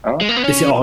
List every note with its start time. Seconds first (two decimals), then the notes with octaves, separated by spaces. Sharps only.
0.21 G#3
0.29 A#3
0.37 B3
0.44 C#4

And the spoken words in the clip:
Ja. Ist ja auch